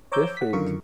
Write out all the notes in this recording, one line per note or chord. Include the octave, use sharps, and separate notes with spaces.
C5 C#5 A#5 D6 E6 G6
F#5 B6
F#2 D3 D#3 F4 A#4 C#6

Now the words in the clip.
Perfeito.